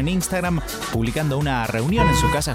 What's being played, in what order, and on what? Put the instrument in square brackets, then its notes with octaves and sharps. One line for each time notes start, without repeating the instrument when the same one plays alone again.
[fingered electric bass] C2 D#3 [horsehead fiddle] B4